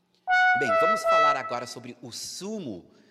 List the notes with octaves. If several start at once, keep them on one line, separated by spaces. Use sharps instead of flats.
F#5
E5
E5